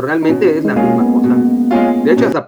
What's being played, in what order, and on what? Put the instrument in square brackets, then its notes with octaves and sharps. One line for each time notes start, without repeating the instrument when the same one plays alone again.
[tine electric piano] D#4
[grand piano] B2 [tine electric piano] C#4
[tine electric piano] G#3
[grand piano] G#3 C#4 F4 [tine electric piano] A#3
[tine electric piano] B3
[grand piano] B2
G#3 C#4 F4
[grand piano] B2 [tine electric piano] C#4